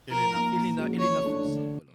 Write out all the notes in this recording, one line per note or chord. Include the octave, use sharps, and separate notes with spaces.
F3 A#4
A#3 D#4
A#2
F3 G#3 C#4 F#4
E3 C#5
A3 D4
D3